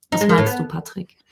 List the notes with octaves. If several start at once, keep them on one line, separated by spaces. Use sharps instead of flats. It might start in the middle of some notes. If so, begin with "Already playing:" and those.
D#4
G#3
D#3
A2
B3